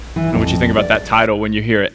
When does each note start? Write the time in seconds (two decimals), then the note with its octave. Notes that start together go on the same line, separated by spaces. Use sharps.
0.16 E3
0.34 F2
0.78 D5